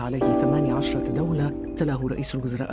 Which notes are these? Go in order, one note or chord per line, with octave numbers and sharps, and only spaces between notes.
B3 D4 E4 G4 B4 D5